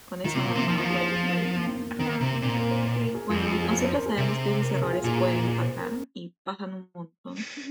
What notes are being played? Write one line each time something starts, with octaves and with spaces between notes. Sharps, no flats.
D#3 F4
C3 C4
A#2 A#3
C3 C4
F3 D#4
D#3 F4
F3
G#4
C5
G#4
C4
A#4
C4
A#3
C4
C4
A#3
D#3 C4
C3 C4
A#3
A#2 C4
A#4
C5
C5
A#4
G#4
F2 F4
G#4
F4
G#4
G#4
C5
A#4
G#4
C3
A#4
A#4
G#4
F4
A#2 G#4
G#4
F4
G#4
C5
A#4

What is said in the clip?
Con eso han armado toda la historia. Ajá, sí. Bueno, nosotros sabemos que esos errores pueden pasar y pasan un montón.